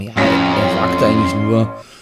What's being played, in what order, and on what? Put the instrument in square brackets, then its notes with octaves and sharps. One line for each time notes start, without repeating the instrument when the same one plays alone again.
[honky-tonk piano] A1 C#4 A#6 [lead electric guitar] F2 [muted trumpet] C6